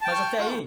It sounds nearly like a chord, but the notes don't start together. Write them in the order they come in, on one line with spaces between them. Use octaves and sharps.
A5 G5 F6 C#6 G6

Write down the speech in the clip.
Mas até Não, aí.